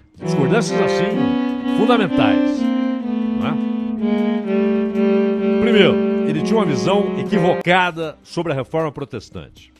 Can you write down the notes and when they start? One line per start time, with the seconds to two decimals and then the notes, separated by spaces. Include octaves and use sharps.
0.21 E3 F#3
0.69 F3 G3
1.16 B3 C#4
1.63 B3 C#4
2.10 C4 D4
2.58 A#3 C4
3.04 A3 B3
3.99 G#3 A#3
4.46 G3 A3
4.93 G3 A3
5.40 G3 A3
6.35 F#3 G#3
7.29 F3 G3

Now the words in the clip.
Discordâncias, assim, fundamentais. Não é? Primeiro, ele tinha uma visão equivocada sobre a reforma protestante.